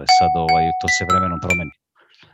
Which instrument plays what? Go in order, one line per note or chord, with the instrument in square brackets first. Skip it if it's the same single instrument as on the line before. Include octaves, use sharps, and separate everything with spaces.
[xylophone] F#5
F#5
B6
E6
D7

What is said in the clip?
Je sad ovaj, to se vremenom promeni.